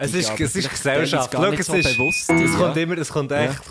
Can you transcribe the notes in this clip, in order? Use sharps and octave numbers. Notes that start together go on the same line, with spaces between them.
D#7
E2 C#7